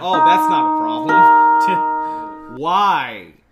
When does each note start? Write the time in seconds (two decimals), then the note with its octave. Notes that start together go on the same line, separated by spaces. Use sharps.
0.13 D#4
1.09 A#4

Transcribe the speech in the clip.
Oh, that's not a problem. To- Why?